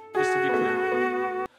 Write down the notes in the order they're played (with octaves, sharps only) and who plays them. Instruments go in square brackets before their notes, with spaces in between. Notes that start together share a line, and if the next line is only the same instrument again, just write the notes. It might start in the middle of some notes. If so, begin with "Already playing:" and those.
Already playing: [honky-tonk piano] A4
[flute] F#4 [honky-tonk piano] G#4
[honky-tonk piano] B3
A3
B3